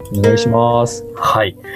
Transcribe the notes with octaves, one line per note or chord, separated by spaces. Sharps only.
A#3